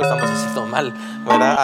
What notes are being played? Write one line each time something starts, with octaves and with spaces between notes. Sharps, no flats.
D#3 C#5
A3 D#6 A6
A#3 D#4 G#4 A5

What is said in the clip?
estamos haciendo mal, ¿verdad?